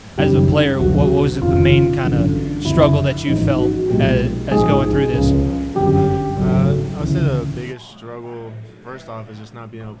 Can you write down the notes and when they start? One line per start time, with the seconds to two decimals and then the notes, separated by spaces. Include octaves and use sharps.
0.18 F#1 F#2 D#3 G3 G4
0.79 E1 D2 D3 F#3 F#4
1.41 F1 D#2 C#3 F4
2.03 A1 G2 D3 F#3
2.65 F#1 F2 D3 E4
3.27 A1 G#2 F3 G#3 D#4
3.58 F#4
3.89 B1 A#2 F3 G#3 G4
4.51 A#1 G#2 F3 G#3 G#4
5.13 C#2 C#3 F3
5.75 G1 F#2 D3 G3 G4
6.37 G#1 F#2 C#3 F#3 A3
6.99 D2 C#3 E3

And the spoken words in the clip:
as a player, what, what was the main kind of struggle that you felt as, as going through this? Uh, I would say the biggest struggle, first off, is just not being able to